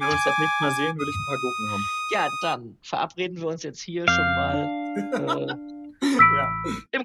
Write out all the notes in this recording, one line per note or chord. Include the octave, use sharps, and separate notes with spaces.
G#5 D6
D#6
F2 F5 D6 G6
D4
A1 B5 E6 B6 D7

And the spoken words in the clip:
wenn wir uns das nicht mal sehen, will ich ein paar Gurken haben. Ja, dann verabreden wir uns jetzt hier schon mal. Äh, ja. Im